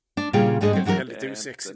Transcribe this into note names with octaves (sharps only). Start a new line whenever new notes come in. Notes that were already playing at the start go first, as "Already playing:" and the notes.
D4
A#2 C#3 G3 F4 G#4 G5
D2 G#2 D3 D4 G#4 D#5
F#3 C4
E3 F#3 F#4 G4 A#4